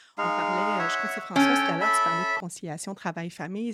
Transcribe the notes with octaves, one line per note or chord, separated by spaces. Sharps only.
G#3 D#4 F5
C#5 E5 F#5
C#4 A4 C#5 G5
A4 E5 B5